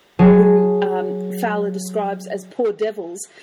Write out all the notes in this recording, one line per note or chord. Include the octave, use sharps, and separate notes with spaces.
F#3 G#4 A5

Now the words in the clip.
who um, Fowler describes as poor devils,